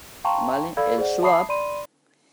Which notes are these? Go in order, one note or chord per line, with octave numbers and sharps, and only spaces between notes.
F5 G5 A5 A#5 C6 C#6
A4 D5 F5 B5 E6 G#6
G#4 C5 D5 F#5
E5 A5 B5 D6 D#6 C7
D5 B5 C6 D#7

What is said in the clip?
¿Vale? El swap